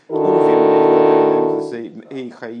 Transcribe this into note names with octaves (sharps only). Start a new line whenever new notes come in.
D#3 D4 E4 F#4 A4